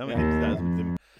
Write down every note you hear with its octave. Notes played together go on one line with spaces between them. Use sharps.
D#2
F2